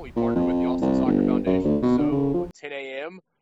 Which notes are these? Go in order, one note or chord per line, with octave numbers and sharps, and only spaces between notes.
A#2
F2
C2
G1
F#2
D2
B2
D3
C#3
F3